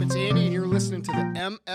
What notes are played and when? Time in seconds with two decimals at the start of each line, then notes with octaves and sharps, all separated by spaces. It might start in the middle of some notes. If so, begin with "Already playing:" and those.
Already playing: C3 F3
0.10 C5
0.30 C3 F3 D5
0.72 A#2 G3
1.09 A#5
1.13 A#2 F3 G5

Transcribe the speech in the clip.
It's Andy, and you're listening to the MF